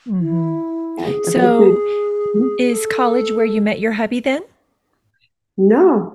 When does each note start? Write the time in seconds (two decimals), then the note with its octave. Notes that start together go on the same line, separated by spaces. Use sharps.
0.20 E4
1.04 G#4
2.72 A4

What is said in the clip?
Mm-hmm. Yeah, so, mm-hmm. is college where you met your hubby then? No.